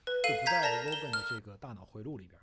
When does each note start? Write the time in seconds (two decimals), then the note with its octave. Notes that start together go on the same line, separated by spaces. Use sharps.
0.07 B4
0.24 A4 F5 D#7
0.46 A#5 G6 G#6 B6
0.62 A#4 D5 A5 A#6 F7
0.88 E7 G7
1.13 F6